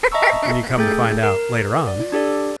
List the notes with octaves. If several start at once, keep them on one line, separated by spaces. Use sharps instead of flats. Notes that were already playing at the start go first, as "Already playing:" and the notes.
D#5 E5 A5 A#5 C#6 E6
A3 G#4 A4 G5 G6 A6
A#4
D5
D4 G4 A4 D5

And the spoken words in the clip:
when you come to find out later on.